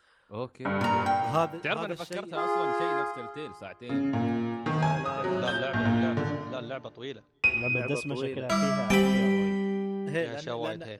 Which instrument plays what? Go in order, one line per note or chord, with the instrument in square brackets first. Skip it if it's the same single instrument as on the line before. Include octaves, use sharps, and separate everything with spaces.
[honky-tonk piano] G2
[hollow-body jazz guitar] A#2 A#5
G5
[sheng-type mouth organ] F4 G#4
[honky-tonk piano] C#3
A#2
D#3
G#5
D#6
F#3
G6
A#1
A#2
D3
[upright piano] D#7
[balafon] G3 D6 [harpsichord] E4
[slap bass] G3 [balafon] C4 G4 C5 [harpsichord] G5 B5